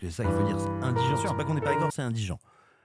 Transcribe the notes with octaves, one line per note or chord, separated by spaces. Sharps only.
G2 E3 B4
A#4
A4
D3 A#4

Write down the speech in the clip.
que c'est ça qu'il faut dire, c'est indigent. C'est pas qu'on n'est pas d'accord, c'est indigent.